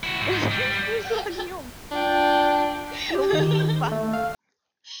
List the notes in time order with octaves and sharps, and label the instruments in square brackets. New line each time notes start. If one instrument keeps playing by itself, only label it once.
[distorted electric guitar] E4 F#4
G#2
G3
[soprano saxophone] D4 [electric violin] F4 G5
[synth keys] G4
D#3
A3
F5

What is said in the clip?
纹身师说你有有病吧？